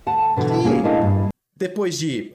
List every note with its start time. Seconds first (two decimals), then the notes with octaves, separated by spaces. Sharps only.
0.06 D2 F#5 A5
0.36 B2 D3 E3
0.64 A#3 C#4 G#4
0.83 A#2 A3 D4 E4 D#5 F5
1.02 G2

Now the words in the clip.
Aí, depois de.